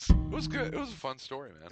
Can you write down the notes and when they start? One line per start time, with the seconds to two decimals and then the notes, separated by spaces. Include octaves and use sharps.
0.09 D#3